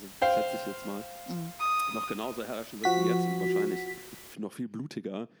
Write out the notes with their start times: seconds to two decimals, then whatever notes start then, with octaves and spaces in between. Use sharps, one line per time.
0.22 C5 F5 G5
1.60 D#6
2.84 F3 F#4 B6